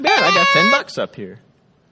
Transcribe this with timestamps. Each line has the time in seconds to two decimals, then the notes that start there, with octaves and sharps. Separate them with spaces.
0.07 G5
0.17 C5
0.26 G4
0.36 C#5